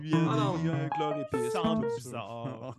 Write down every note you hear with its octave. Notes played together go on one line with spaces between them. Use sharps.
E3
C3
E2
C#3
G#5
D#5
A4
A3
A#4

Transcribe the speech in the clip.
Il y a Ah avec leur épice. Ils sentent ça. bizarre.